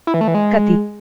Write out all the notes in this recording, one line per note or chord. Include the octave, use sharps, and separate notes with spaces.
E4
E3
A3
E3
G#3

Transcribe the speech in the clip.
Katy,